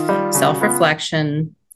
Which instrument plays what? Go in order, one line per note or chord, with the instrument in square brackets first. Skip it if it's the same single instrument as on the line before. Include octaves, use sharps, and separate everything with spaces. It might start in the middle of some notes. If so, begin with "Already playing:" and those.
Already playing: [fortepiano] D#3 [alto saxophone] F4
[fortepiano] G3
[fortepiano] C#3 [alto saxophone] F#4
[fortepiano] B3 [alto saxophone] F4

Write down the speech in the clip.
self reflection,